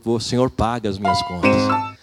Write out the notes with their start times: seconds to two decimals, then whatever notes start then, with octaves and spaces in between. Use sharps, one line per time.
1.05 F5 B5
1.43 G#2 C4 C5 C#7 D#7 E7
1.69 A5 E6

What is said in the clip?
vou, o Senhor paga as minhas contas.